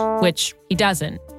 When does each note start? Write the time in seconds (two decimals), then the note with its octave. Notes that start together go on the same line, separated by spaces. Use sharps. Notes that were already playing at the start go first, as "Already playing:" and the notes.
Already playing: A3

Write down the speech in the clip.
which he doesn't.